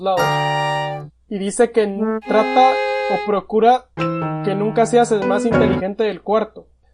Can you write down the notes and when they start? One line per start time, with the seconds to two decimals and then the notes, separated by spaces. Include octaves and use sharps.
0.17 D2 D5 F5 G5 A#5
1.96 A3
2.26 C4 G#4
2.67 C5
3.97 E3 C5 E6 E7
4.22 D#3
5.22 B3 B4
5.51 F1 D2 B3 F#4 C#5 F6